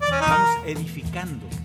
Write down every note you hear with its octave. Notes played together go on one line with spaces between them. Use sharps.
D5
C#4
D#4
A#4